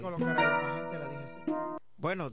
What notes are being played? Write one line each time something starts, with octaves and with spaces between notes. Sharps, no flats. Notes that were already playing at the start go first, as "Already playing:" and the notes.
E3 B3 B4
E4 D5 A#5 F6 D7
D#4 F4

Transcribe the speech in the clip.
colocar ahí un agente de la DGC. Bueno,